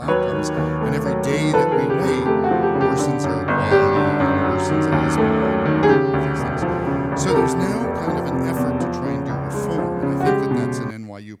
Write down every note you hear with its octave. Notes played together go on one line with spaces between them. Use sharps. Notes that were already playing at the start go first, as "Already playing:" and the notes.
Already playing: D#2
F#3 B4 C#5
D#3
D#2
A3
F#3
D#3
F3 A4 B4
G#4 A#4
C#3
G4
F2
G4
A3 G4
F#4
F3
G4
C#3
G4
D3
F#2
G1
G3 G4
D3
F#2
F#3
D#3
D#2
A3
F#3
D#3
G#4
C#3 G4
D2
E1
F3
C#3
D2
A#4
C3 G4 A4
E2
F1
F3
C3
E2
F3
C#3
C#2
G#3
F3
C#3
F#4
G#3 G4
B2